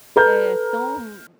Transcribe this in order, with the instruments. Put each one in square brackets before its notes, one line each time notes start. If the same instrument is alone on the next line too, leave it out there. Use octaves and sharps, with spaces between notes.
[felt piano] A4 B4 A#5 F6 G6